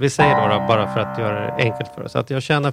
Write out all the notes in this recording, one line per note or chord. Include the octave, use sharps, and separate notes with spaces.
C2 G5 A5 B5 C6 A#6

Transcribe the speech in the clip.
Vi säger då, då, bara för att göra det enkelt för oss, att jag tjänar